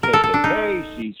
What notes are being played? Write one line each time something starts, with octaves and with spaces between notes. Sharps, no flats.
A#4
A4
A4
D4
D#4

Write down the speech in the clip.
KKK. She's